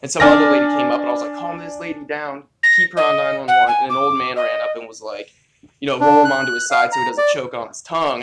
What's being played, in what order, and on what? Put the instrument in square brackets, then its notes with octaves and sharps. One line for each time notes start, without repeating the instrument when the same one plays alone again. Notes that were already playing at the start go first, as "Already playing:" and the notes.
[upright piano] D4 D5 G#5 F6 A#6
[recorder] A#6
D#5
F#5
G#5
D6
D#5
[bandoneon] D4
F#6
F5
A#5
D5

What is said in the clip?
And some other lady came up, and I was like, calm this lady down. Keep her on nine one one. And an old man ran up and was like, you know, roll him onto his side so he doesn't choke on his tongue.